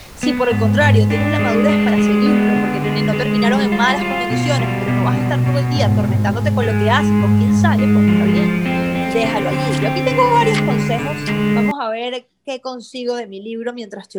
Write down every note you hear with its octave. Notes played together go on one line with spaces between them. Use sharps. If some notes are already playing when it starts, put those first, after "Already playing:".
B3
G#2
G#2
D4
G#3
D4
G#3
B3
D3
G#3
G#3
G3
F4
F4
B2
G3
B2
B2
B2
G#2
G#2
G#2
G#3
G#3
G#2
G#2
G#3
F3
F3
C4
C4
D3
C4
C4
D3
G#3
D3
D3
G#3